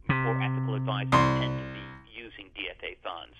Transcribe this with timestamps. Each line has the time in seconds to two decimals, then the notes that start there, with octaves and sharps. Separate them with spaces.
0.09 C3
1.12 C2 C6